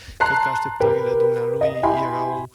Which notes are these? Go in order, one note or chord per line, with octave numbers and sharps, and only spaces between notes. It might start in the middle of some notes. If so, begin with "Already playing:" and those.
A5 A#5 C6 F#6 C7
G4 A#4 B4
D#5
E4 G4 G#5 B5 C6